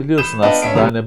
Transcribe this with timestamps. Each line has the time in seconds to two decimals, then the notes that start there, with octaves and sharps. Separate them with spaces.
0.18 E3 D#6 G6 E7
0.42 B3 D4 F4 D#5 G5
0.62 B3 C#4 E5 D7
0.75 C3 D#3 G3 A3 B3 A#5 D#6